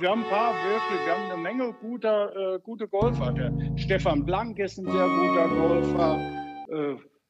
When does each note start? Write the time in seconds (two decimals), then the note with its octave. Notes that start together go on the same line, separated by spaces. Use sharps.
0.12 F#4 A4
3.01 A1 C#3 A#3
4.86 F#2 D#5 C#6
5.49 D2 B3
5.99 G5